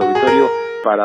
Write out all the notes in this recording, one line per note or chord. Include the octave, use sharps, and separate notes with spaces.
F#4
G#4
A#4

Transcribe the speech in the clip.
auditorio, para